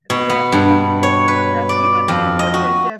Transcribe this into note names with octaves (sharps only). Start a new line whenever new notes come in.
B2
B3
G2
C#5
B4
D5
F2
D#5
F#4